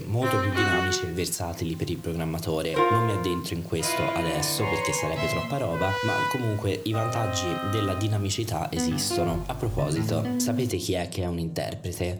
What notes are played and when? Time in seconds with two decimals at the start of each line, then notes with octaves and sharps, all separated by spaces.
0.23 C4
0.54 F#4
2.74 F4 A#4 C5
3.78 E4 F4 B4 D#5 F5
4.22 D3 E3
4.58 B4 C#5 G#5 A#5 C6
5.14 A#2 E5 C6
5.74 B4
6.93 C4 D#5
8.76 B3
8.91 G2
9.11 F4
9.30 G1
9.62 F1
9.78 D3
9.96 A2
10.25 B3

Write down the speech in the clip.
molto più dinamici e versatili per il programmatore. Non mi addentro in questo adesso perché sarebbe troppa roba, ma comunque i vantaggi della dinamicità esistono. A proposito, sapete chi è che è un interprete?